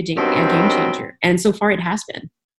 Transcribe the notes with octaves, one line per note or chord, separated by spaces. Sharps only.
G2 B2 D#3 F#3 C4